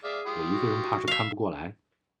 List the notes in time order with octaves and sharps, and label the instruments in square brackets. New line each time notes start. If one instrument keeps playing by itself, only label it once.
[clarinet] G#4 [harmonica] D5 E5 F5
[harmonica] F4 G4 D#6
[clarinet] F#4
[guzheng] E5 F5